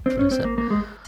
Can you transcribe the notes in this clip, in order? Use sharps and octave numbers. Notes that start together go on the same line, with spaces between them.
C4
C#4
C4
A#3
A#3
G#3